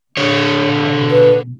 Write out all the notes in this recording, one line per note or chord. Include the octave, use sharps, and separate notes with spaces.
D3 C#5
B4